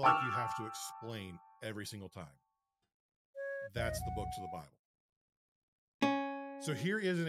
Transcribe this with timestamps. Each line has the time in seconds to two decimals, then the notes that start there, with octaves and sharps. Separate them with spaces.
0.03 G5 A5 C#6 D6 E6 F6
3.36 C#5
3.76 A#1 E2 D#5
4.00 F#5
6.02 C#4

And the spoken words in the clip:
like you have to explain every single time. That's the books of the Bible. So here is an